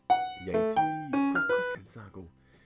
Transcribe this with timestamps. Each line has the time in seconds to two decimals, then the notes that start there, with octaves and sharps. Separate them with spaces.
0.10 F#5
0.54 A3
0.76 G5
1.13 C#4
1.35 F6
1.49 B4